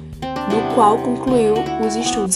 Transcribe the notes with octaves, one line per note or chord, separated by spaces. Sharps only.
C4
D4
C3 G3 B3 E4
D3 A3
F#4
E4
E3 B3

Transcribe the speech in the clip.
no qual concluiu os estudos